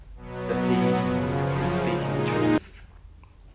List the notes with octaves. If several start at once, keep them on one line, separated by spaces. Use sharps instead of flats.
B2 F#3 B3
F#2 C#3 F3
A#2 G#3 D#4